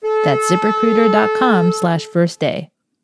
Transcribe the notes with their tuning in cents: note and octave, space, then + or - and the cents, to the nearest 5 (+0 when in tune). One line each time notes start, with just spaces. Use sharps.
A4 -25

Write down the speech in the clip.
That's ziprecruiter.com slash first day.